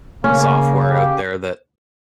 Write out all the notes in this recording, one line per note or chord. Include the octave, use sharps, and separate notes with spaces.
C#3 A#3 C#4
G4 F5